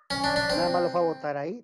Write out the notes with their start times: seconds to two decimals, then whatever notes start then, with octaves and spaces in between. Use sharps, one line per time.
0.11 C#4
0.24 D4
0.36 D4
0.50 C4